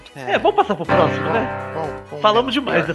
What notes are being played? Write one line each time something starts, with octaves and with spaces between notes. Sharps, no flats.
G2 C3 D5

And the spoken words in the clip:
Tipo, É, vamos passar pro próximo, bom, né? bom, bom, Falamos demais pior.